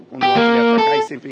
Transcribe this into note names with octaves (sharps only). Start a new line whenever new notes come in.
G4
A#3
A4